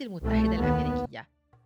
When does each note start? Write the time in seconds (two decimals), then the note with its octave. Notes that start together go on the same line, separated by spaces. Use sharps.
0.22 C2 B2 A3
0.59 D#2 B3